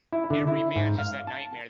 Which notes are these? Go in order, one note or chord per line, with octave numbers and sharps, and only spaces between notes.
E4
D3
E4
G#2
F5
A5